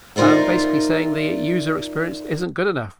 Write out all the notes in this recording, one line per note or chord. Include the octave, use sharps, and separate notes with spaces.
D#4 F4 A#4 D5 E5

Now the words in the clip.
um, basically saying the user experience isn't good enough.